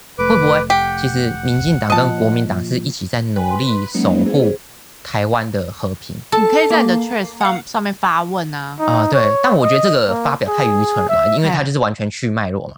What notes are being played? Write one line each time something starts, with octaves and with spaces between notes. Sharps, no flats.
F1 A3 B4 D6
G4 F#5
A#2 F3 D#5 A5
B4 G5 G#5
C6
F#3 G#3 A#3 B3 C#4 D#4
E3 B3 G#4 C5
A4 A5
A#3
F5 F#5
D#4
C#5
D#5
A#3
G#4
E5